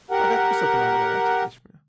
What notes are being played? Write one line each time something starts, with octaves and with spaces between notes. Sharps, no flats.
G4 A#4 F#5